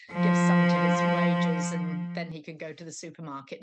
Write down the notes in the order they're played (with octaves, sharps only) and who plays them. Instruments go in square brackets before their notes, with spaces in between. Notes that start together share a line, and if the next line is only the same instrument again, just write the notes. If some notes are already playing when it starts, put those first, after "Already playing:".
[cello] F3